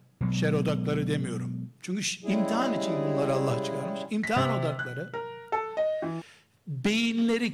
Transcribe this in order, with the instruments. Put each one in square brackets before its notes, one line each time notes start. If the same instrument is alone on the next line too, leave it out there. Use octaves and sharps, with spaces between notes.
[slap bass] B2 F#3 G#3
[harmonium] C#3 G3 G#3 E4 G#4
[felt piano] B6
C3
F#6
A#4
A4
D#5
E3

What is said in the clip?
şer odakları demiyorum. Çünkü imtihan için bunları Allah çıkarmış. İmtihan odakları beyinleri